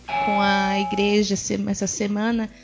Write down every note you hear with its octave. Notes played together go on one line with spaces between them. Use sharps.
C#5 E5 G#5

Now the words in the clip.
com a igreja essa semana,